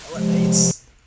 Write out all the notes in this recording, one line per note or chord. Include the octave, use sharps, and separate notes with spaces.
C3 F3 G#3